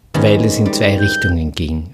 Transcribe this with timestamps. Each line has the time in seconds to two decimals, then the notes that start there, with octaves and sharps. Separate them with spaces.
0.14 G#2 D#3 B3 C#4
0.66 G3
1.00 G6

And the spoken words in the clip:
weil es in zwei Richtungen ging.